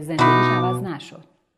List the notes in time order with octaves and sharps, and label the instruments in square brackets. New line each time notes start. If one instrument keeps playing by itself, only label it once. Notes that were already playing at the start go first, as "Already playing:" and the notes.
[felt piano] B2 [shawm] D#4 [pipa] E4 F#4 [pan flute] D6